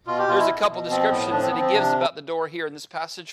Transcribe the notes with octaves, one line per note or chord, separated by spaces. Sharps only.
B2 F4
G4
B2 F4
E4
B2
B2
F3 C4
A2 B3
F3 D4
C4
F3 B3
C4
C3 D4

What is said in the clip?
There's a couple descriptions that he gives about the door here in this passage.